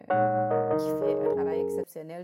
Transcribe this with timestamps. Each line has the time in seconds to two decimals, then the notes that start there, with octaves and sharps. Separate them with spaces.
0.10 A#2 G#3 D#4 C#5 F#5
0.51 A#4 D#5
0.71 C#2 C#3 F#3 D#4 A#4 D#5
1.01 G#4 C#5
1.26 A#4
1.32 F#2 F#3 C#4 G#4
1.52 A#4